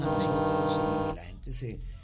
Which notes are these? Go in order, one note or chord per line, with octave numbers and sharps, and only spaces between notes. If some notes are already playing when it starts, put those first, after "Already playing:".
G2 D#3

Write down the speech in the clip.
a nosotros y la gente se,